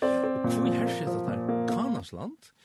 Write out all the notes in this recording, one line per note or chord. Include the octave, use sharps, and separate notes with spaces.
C4 D5
C4
A#2
F3
A#3
F3
A#2
A#3
A#3